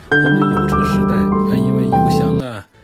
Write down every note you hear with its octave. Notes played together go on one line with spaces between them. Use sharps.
D3 G6
G6
G3
E6
D2
E6
E1 D6
G3
G3
A3 C6
C3
A3
E2 G5
A3